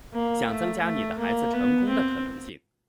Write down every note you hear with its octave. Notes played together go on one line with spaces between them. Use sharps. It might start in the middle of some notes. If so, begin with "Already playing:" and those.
A#3
A3
A3
A#3
B3
C4